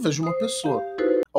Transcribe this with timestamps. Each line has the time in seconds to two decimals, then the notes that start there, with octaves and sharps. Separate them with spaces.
0.23 C5 D#6
0.64 G4 F5
0.98 D#4 E4 F#4 A4 B4 C5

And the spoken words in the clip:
vejo uma pessoa. A